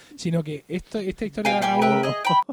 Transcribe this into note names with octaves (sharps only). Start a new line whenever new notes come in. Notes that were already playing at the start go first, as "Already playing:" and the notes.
F5 G5 G#5
F5 G5 G#5 B5
A#4 B4 E5 G5
G#4 D#5
G5 B5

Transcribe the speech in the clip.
sino que esto, esta historia de Raúl,